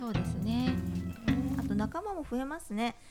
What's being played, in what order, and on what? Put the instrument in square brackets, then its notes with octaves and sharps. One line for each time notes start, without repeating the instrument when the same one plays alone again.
[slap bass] D#1 E2 A2
F2 A2 F#3
C#2 F#2 C4 C#4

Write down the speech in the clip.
そうですね、えー、あと仲間も増えますね。